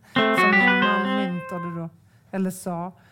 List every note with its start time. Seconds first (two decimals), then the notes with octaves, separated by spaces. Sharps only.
0.16 A3 C4
0.37 F#3 F#4
0.53 G4
0.60 B3
0.67 B4
0.82 F#3 C5
1.05 C4